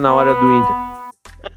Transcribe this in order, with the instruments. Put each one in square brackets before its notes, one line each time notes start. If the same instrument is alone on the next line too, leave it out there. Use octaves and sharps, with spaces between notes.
[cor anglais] B3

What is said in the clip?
na hora do Inter.